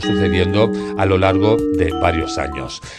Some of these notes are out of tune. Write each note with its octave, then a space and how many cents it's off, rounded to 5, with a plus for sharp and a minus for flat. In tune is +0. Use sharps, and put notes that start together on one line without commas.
G3 -25 D#4 +0 G#4 +0
D4 +0 A#4 -25
E4 +0 F#5 +0